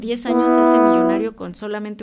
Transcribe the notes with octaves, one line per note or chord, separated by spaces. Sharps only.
B3 E4